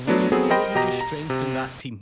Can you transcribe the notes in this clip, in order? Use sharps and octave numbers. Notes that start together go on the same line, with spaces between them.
F#3 A3 B3 D4
F#3 B3 C4 G#4 A4
A#4 C5 D#5 G5 B5 A#6
B2 G4 D#5 A#5 A#6
A#5
C3